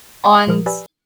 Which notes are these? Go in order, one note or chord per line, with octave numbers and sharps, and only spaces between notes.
D5 E5 F5 G5 C#6 D6
A#2 F3 A#4 D#6
G4 B4 D5 G#5 B5 E6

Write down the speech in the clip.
Und